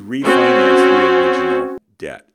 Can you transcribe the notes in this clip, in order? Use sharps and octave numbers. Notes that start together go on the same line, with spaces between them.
C4 C#4 F#4